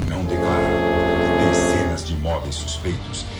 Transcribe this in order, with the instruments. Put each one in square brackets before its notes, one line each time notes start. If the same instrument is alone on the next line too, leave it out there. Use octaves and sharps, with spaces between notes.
[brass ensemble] F2 C3 A3 C#4 G#4